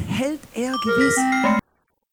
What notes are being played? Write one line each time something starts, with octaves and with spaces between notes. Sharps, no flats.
D6
A#4
A#6 B6
C4
F6 C7
G#3 A3 C#7